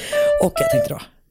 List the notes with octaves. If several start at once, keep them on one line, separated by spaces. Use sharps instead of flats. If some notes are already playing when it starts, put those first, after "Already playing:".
D5
E5
D5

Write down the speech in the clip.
Och jag tänkte då,